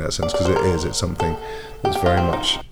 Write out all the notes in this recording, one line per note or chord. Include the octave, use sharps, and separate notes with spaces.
D5
D5
C5
A#4
A4
G4
G4
F4
C4
D#4